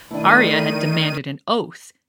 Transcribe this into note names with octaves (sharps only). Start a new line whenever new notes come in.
D#3 A3 D4 E4 D#7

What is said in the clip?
Arya had demanded an oath,